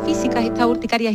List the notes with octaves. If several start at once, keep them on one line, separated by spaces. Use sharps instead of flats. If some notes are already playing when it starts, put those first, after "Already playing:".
Already playing: A2 G3
B3
E4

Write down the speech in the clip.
mm. físicas, estas urticarias